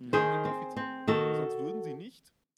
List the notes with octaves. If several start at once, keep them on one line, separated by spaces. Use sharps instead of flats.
D#3 G#4 C5
C4
C4
D#3 F#4 A4